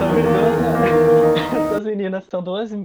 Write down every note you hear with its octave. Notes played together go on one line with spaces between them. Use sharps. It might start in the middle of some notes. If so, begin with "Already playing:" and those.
Already playing: E2
D#3
A#3
A#3
E2
A#3
D#3
A#3
D#4
D#4
D#4